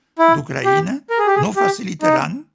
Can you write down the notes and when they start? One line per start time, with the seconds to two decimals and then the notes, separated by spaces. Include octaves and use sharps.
0.19 E4
0.65 G4
1.10 A#4
1.19 G#4
1.27 G4
1.35 G#4
1.56 G4
2.02 D#4